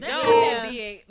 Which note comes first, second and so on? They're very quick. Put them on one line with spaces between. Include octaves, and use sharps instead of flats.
D#4 A#4 A4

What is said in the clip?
They're not Yeah. that big.